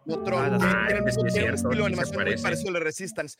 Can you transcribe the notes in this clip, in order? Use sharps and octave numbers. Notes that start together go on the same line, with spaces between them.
A3
G4
B2
G#4
F#3
C2 D5
A3
D#5
B2
D#5
F#3
F#2 D5
A#3
D#3
G3
F#2 D5
A#3 C#5
D#3